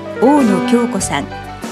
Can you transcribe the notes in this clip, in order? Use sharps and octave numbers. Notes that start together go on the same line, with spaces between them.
D#5
A#4
B4
G4
B3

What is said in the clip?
大野京子さん。